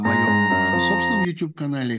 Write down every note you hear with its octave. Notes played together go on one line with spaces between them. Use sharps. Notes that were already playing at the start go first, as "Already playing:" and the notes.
G#2 G#3 A#5
G#2 G#3
F#2 F#3
F2 F3